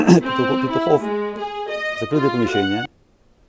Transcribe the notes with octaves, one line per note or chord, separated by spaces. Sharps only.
C4
E4
G#3
G#4
D#5
F4
F#5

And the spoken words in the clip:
петухов в закрытое помещение